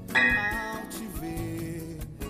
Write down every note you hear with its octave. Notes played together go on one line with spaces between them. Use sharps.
G#6 A#6 B6 D#7